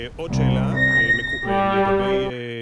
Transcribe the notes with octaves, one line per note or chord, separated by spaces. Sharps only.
C2
A#6
G3